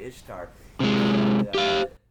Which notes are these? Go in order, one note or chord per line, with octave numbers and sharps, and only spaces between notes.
C3 G#3
G4 F5